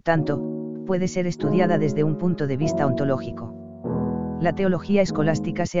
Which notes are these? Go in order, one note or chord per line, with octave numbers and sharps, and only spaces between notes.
D#3 A#3 C#4 F#4
C#3 G#3 D#4 F#4
F#2 E3 A#3 E4
E2 B2 G#3 B3
D#2 D#3 G#3 B3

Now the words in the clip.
tanto, puede ser estudiada desde un punto de vista ontológico. La teología escolástica se